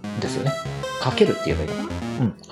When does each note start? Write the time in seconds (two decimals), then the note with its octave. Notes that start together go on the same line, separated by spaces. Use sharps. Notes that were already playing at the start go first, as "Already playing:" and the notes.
0.04 G#2
0.25 C3
0.47 E5
0.65 C#2
0.83 C5
1.11 A#3
1.26 E5
1.50 E2
1.68 G#3
1.90 F2
2.02 A#2